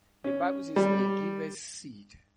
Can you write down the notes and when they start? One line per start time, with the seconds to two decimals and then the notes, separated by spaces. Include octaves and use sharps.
0.24 C#4
0.76 G3